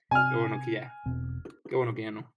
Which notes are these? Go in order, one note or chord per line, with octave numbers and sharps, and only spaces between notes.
C3 C4 G#5 F6
E1 B2 C4